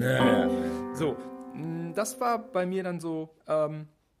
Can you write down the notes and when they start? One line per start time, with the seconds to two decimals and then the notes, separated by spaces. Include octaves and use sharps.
0.19 G3 B3 C4 A#5 D6 F#7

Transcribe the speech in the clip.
Ja, ja, ja, so, das war bei mir dann so ähm,